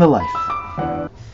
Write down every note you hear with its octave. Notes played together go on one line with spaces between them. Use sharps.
B5
E6
D6
E2 E3 D4 F#5